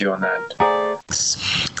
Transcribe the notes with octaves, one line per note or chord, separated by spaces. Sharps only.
A#4
A3 G#4 C5 D5 F#5 G#5 A#5